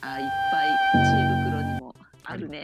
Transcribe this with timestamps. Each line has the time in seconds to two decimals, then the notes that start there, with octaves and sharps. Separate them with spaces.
0.11 G5
0.94 F#1